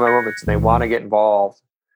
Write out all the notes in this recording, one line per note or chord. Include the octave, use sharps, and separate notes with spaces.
F#6 G#6 A#6 C#7
C#2 A#2 E3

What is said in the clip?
moments and they want to get involved,